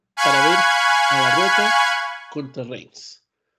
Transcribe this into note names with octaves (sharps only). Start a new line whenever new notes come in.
F5 G#5 B5 C#6 F#6 G#6